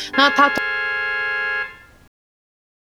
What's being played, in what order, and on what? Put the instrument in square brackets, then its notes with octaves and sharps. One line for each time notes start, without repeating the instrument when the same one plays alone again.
[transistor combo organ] G#4 A4 C5 G#5 C6 F6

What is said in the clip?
那他。